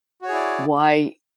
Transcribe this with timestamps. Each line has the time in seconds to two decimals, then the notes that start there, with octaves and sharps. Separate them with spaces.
0.22 F#4
0.25 C#5
0.28 G#4
0.31 E4
0.35 D5